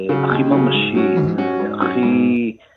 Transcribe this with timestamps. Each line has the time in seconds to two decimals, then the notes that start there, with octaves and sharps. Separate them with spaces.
0.09 C#3 F#3
0.31 D#2
0.52 C#3 F#3
0.74 G#2
0.95 F#3 C#4 F#4
1.17 G#2
1.38 F#3 C#4 F#4
1.60 G#2
1.81 F#3 C#4 F#4
2.03 G#2